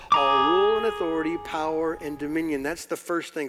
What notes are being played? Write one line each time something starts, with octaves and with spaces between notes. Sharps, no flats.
G#4 A#5 D6